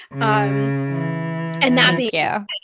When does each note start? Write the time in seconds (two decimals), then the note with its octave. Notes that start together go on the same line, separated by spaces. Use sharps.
0.14 C#3
0.90 E3
1.68 E3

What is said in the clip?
um and that Thank being you.